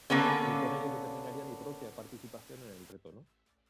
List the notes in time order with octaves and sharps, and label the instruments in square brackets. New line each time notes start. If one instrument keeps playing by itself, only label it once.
[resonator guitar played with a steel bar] D3 A#3 B3 C#4